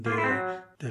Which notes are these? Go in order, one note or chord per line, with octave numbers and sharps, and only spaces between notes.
A#3
F4
E4
C4
F#3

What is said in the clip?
de, de